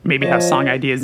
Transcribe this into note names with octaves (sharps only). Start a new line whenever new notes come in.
F3 C#5 D#5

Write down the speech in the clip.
maybe have song ideas